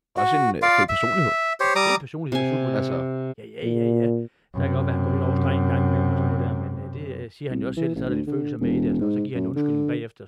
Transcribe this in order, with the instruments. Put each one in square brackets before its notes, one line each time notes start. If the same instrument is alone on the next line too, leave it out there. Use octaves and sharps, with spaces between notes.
[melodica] F#4
F4 D5 F5
E5
G4 C5 C#5
G3 A#5 D6 D#6
[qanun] C3 G#5
[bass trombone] A#2
[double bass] F#2 C3
[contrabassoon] C2
E3
A1
D2
D3
E1
G#2
F#2
D3